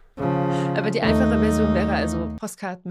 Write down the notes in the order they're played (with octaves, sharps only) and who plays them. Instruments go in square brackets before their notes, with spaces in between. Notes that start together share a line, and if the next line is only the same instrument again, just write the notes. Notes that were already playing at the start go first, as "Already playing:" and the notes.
[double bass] C#3 F3
[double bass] D#2 D#4 [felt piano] A3